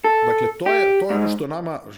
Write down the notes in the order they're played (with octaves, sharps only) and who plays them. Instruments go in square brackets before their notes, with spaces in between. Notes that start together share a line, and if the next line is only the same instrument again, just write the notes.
[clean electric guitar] A4
G4
G#2